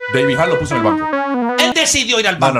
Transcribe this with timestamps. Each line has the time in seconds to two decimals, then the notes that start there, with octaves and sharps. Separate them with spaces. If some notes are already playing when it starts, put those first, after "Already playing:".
Already playing: B4
0.71 E4
0.91 D#4
1.13 C#4
1.34 B3
1.42 A#3
1.49 B3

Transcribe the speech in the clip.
David Hall lo puso en el banco. Él decidió ir al No, banco.